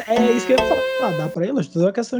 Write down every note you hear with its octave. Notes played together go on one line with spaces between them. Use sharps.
F#3 A3 C#5
A4 C5 E5 C6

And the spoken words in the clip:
É, é isso que eu ia falar, dá pra ir longe, tudo é uma questão